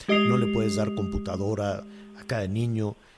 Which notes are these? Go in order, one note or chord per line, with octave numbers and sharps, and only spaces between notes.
G#3 G4 D#5 D#6 C7 F7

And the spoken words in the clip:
no le puedes dar computadora a cada niño,